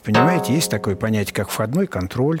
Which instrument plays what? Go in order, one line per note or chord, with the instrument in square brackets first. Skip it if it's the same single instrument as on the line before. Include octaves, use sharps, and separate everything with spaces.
[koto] F#3 G#3 C4 C5 F#5